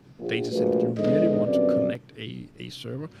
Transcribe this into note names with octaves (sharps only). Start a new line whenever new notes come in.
A#1
A#1 F3 G#3 A3 F#4 B4
E2 G#2 D3 G#3 D#5
G1 F#2 B2 C4 B4 D5